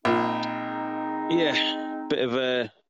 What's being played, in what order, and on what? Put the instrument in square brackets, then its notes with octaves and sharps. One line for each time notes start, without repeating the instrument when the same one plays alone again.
[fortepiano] A#1 A#2 [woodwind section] G#3 C4 D#4